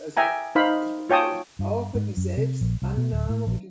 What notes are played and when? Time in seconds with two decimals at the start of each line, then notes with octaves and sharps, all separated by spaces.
0.17 E5 G5 G#5 A#5
0.55 D#4 C5 F5 B5
1.10 F4 C#5 G5 A5 D#6
1.59 G2
1.95 G#2
2.17 F#2
2.37 C3
2.61 A#1
2.82 C2
2.97 B2
3.13 D1
3.29 A2
3.47 A#1